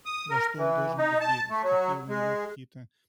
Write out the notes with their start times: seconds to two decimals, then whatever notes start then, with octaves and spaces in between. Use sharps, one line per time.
0.06 D#6
0.30 A#4
0.57 E3
0.98 D#4
1.20 A5
1.50 A3
1.63 F#3
2.09 G#3